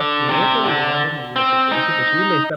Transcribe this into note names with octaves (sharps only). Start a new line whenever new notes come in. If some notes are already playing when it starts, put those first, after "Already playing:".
Already playing: D3
C3
D3
C4
D#4